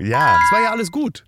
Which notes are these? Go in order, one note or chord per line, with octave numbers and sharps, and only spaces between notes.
B5
G#6
B5
F6
C7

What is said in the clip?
Ja. Es war ja alles gut.